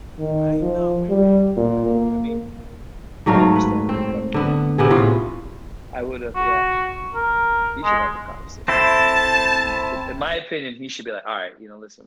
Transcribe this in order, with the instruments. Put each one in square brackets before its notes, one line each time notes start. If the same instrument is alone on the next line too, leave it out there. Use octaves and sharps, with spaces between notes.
[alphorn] D#3
F3
G3
A#2
A#3
[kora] G#2 F#3 A3 F5
B4
C4
D3 B3
C3 B3 G#4
A2 F4 B4
[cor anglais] F#4
A#4
G#3
[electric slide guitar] C4 E4 A4 [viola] A5